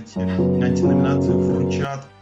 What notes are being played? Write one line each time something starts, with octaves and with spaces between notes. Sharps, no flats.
F#2
C#3 F#3 B3
F#2
C#3 F#3 B3
F#2
C#3 F#3 B3
F#2